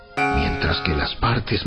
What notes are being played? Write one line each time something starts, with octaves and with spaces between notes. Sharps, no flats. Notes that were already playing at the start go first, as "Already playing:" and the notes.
C#3 F#5 D7